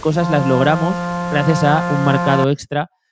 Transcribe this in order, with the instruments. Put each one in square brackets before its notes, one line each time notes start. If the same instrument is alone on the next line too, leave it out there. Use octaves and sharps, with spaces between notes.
[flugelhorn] F3